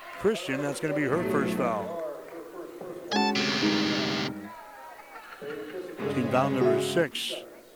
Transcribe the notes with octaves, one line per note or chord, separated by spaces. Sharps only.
B1 A2 F#3 A3
G#3 C#4 F#4 G#5 A5
D2 C3
G2 G#3 D#4
G2 C#3 G#3
F#4 E5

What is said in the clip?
Christian. That's going to be her first foul. Team foul number six